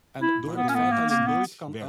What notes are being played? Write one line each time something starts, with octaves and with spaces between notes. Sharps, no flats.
E4
B3
C#4
B3
A#3
A#3
B3